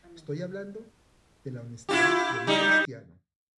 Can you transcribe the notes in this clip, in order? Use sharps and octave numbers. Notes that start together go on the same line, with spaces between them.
E4 F4 G4
G3 D#4